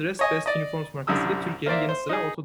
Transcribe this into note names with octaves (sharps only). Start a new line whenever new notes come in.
C#5 D#5 G#5
D5 D#5
C2 F#2 D3 G3 D#6 E6
A#3 C5 D5 E5
C5
D#4 G#4